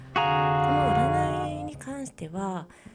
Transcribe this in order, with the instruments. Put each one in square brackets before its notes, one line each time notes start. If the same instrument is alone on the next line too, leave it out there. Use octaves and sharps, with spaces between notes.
[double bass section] F2 D3 [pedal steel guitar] F#4 G#4 A#5 [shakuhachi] F5